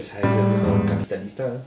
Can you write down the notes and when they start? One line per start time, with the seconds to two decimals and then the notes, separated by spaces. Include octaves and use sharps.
0.23 A2 G3
0.62 E2 G#2